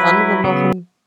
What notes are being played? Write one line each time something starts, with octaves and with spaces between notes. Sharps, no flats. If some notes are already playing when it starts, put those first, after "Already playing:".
Already playing: F#3 E4 B4
C#3 F#3 B3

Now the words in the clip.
andere machen,